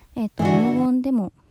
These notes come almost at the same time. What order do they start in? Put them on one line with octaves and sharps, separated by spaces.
E3 D3 F#4